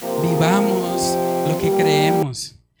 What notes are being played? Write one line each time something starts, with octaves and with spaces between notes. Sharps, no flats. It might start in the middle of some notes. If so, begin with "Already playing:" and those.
Already playing: C3 F3 A#3
G#4
F4
F2 C3 F3 G4
G2 G3 A#3 G4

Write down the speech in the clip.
vivamos lo que creemos,